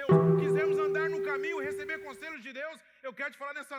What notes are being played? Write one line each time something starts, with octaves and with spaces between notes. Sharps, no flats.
E3 F#4 G4